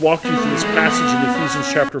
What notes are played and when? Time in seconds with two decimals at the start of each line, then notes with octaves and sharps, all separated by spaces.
0.25 B3
0.37 A3
0.49 E3
0.61 G#3
0.73 A3
0.86 B3
1.35 C#4